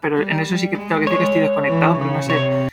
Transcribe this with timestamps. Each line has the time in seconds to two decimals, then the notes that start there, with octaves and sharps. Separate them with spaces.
0.16 G3
0.47 G3
0.77 G#3
1.07 G#3 C#5
1.68 E3
1.99 C#3
2.29 C3 C#5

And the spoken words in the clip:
pero en eso sí que tengo que decir que estoy desconectado, porque no sé